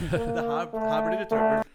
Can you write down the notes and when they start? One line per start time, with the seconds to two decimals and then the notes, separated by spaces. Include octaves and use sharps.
0.16 A#3
0.74 A3
1.31 A3